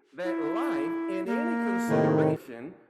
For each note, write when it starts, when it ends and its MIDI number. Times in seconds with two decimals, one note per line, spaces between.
0.24 1.23 64
1.26 2.12 58
1.90 2.32 45
1.90 2.32 48
1.90 2.32 51